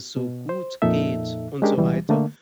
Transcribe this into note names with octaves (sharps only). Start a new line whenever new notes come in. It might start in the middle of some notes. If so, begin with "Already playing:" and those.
B2
C5
F2 A#2 D#4 A4 E5
G#3 C#4 D4 G4 G#4 A#4
C#2 B2 E3 G3
D3 A3 A#3